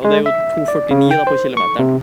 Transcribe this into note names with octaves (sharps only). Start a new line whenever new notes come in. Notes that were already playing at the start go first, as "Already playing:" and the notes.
G#3
E5
D5
C#3
G5
C5
C#6
C3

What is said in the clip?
Og det er jo 2,49 da på kilometeren.